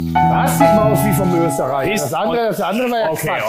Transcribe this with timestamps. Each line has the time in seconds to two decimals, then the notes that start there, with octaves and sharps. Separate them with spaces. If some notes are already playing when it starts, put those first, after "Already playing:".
Already playing: E2
0.15 F#5 A5
0.23 E3
0.53 E1
0.60 E5 G#5
0.83 C#3